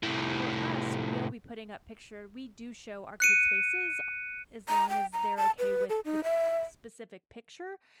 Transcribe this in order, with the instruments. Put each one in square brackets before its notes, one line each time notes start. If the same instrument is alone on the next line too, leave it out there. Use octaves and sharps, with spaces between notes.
[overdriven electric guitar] C2 A2
[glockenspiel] F#6 C#7 D#7
[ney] A#5
G5
A#5
A5
B4
A4
D#4
E5